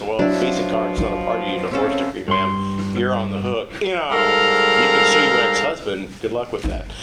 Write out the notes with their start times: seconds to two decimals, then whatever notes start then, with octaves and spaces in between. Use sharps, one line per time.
0.19 B2 F3 F#3 D4 E4
1.71 F#2 C#3 C4 C#4 A4
2.28 G2 C6
4.11 G#2 G3 A4 A#4 F5 A#5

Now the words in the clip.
Well, Visa card's not a part of your divorce decree, ma'am. You're on the hook. You know, you can sue your ex-husband. Good luck with that.